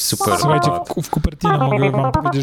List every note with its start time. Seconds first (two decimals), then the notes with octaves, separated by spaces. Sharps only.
0.20 G4
0.31 F4
0.42 F4
0.48 D#4
0.52 F4
1.44 G#4
1.50 G4
1.61 C4
1.71 G#3
1.82 G3
1.94 G#3
2.04 C4
2.14 D#4
2.25 F4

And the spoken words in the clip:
super Słuchajcie, w, aparat. w Cupertino mogę wam powiedzieć,